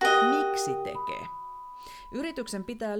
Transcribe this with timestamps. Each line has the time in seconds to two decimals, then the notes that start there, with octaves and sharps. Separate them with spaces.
0.01 F#4 G4 A#4 D#5 G5
0.95 B5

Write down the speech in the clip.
miksi tekee. Yrityksen pitää